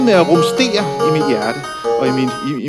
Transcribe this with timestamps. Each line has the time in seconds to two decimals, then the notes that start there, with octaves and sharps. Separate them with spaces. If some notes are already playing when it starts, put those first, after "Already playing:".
Already playing: C#3
0.13 F#3
0.35 A#3
0.57 F#3
0.78 C#3
1.00 A#3
1.21 G#3
1.42 F#4
1.64 D#4
1.84 A#2
2.06 G#3
2.28 D#4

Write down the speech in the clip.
med at rumstere i mit hjerte og i min, i, i